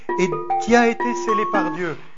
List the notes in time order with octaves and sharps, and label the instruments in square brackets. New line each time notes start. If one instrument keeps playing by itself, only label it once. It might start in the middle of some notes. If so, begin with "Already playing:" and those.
[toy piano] F4
A4
G5
F4
C#6
D#4